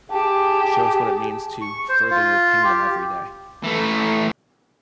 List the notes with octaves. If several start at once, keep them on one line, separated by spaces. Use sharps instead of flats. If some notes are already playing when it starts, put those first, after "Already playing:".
G4 G#4 A5
C#6
C5
F4
G4
E3 A3